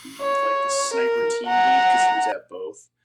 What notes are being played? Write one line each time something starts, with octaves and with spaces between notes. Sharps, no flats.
C#5
A#4
F#5 A#5